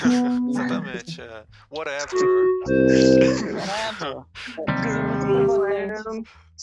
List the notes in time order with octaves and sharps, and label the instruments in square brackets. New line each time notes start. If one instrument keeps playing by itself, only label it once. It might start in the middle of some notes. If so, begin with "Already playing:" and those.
[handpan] B3
[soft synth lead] F#4
[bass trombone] C2 [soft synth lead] C5
[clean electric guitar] D#2 C3 G3
[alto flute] G4